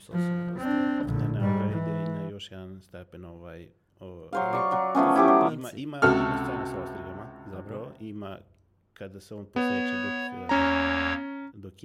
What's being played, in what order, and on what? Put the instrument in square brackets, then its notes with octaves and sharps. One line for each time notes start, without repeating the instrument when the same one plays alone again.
[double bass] F3
C4 D4
A#1 D3
G#2 G3
E3
[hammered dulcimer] F#3 C5 F5
D5 C#6
F#3
F3 A3 B3 C#4
E4 G4 D6
F#3
[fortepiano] C#2 C3 F#4 A4 F6
[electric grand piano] B3 [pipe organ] C#5
[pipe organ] E2 A#3 C#5 [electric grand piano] C#4 A#5